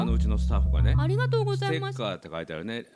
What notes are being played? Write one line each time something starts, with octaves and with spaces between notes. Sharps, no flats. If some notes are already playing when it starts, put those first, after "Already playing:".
Already playing: F3
C2
C2
C2
C2
C2
A#2
C3